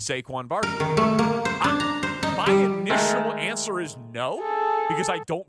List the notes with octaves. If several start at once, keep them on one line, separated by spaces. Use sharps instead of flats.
A#4
D#3
A3
A#3
C5
D4
A#5
C5
D#4
G3
D#3 G#3 A3
G#4 A4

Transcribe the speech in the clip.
Saquon Barkley. I My initial answer is no, because I don't